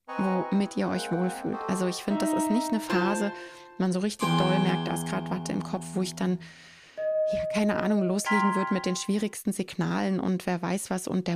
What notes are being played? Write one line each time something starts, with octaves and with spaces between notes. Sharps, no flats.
C4 B4 D#5 G#5 A#5 C#6
E4
G#3 A#3 C4 F#5 G5
F#4 G4 A4 C5 D#5
D#4 E5
F4 C5 A5
E2 G5 G#5 C6 D6
D#5
G5 A#5 C6 F6 G#6 B6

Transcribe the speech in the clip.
womit ihr euch wohlfühlt. Also ich finde, das ist nicht eine Phase, man so richtig doll merkt, da ist gerade Watte im Kopf, wo ich dann ja, keine Ahnung, loslegen wird mit den schwierigsten Signalen und wer weiß was und der